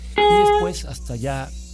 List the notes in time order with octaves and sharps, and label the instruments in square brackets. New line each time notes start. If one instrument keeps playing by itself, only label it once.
[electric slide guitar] G#4